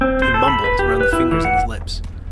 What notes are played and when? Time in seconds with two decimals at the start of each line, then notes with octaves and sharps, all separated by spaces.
0.01 C4
0.22 C5
0.34 A4
0.48 B5
0.64 B4
0.79 G4
1.01 B4
1.13 E4
1.31 E3
1.45 F#5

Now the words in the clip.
He mumbled around the fingers in his lips.